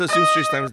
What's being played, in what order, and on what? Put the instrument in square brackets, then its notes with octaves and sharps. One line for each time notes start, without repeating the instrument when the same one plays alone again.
[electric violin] D#5